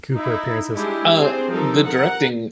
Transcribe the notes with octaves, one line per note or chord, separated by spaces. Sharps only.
D#4 E4
G3 G#3 D4 E4 G4 G#4
C4 D4 G#4 C5
F3 G3 D#4 A4 A#4
A#4 F#5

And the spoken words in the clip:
Cooper appearances. Uh, the directing